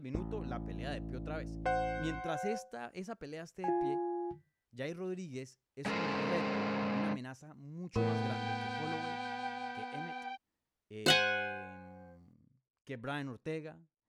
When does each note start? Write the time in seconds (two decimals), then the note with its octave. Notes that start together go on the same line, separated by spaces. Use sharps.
0.14 A1
1.66 C5 F#5
3.64 F4 G#5
5.86 G#3 C#4 A4 A#4 C5
7.96 A2 B3 A#4 G5
11.06 C5 F#5 G#5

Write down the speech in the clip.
minuto la pelea de pie otra vez. Mientras esta, esa pelea esté de pie, Jair Rodríguez es un reto y una amenaza mucho más grande que Holloway, que Emmett, eh, que Brian Ortega,